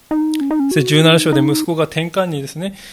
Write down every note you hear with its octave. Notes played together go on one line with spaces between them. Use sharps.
D#4
C#4
D#4
C#4
F#4
D#4
D#4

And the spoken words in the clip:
そして17章で息子が転換にですね、